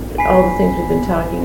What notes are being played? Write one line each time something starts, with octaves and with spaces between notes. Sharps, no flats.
G#5 B5 B6 C7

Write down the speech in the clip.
all the things we've been talking